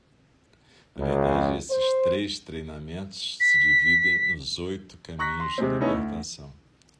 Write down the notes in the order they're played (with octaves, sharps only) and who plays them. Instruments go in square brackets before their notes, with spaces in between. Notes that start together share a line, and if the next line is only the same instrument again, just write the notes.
[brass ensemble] C#2
C5
[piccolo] B6
[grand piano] A#5 C#6 F#6 A#6 B6
C6
C3 G#3 C4
A3 B3 C#4 D#4 E4
D2